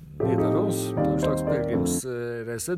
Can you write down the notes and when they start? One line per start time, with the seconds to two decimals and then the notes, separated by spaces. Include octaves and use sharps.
0.20 A2 F3 A3 C4 G4
0.30 A4
0.38 D#4 G4
0.97 D#2 D#3 G3 C4 D5 F5
1.22 C5 D#5
1.47 A#4 D5
1.72 F2 D3 A3 C4